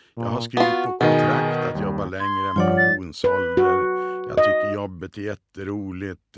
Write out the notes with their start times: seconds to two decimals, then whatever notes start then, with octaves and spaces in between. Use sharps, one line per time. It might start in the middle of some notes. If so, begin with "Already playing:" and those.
0.17 A#2
0.57 B3 F4 F#4
1.01 B2 D#3 B3 G#4 D#5
1.75 D#2 G3
2.20 C6 G#6
2.56 G2 F3 F4 C#5 D5 F#5
2.77 A6
3.24 B4
3.57 F#4
4.37 D#5